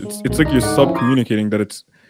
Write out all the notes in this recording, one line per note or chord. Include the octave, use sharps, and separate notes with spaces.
G#3
A#1 D#2 B2 G#3
C#2 D4 D#4 A#5
G#1 D3 G#3 D#4 D5 F#5
D#3 F3 C4 C#4 E4 F4
A#5 C6 D6 D#6 G#6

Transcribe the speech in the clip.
It's it's like you're sub communicating that it's